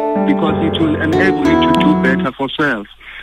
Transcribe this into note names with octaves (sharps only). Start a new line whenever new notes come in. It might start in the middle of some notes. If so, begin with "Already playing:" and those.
Already playing: A3 D4
G3
F#1
F#1
D3 F#4
E2 E4
F#3